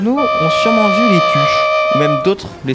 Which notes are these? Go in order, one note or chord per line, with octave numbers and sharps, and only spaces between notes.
D#5 D6